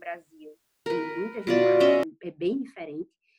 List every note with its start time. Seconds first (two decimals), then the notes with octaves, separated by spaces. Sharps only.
0.86 A#4 B4
1.47 B2 F4 D5
1.80 C#4 D#5 E5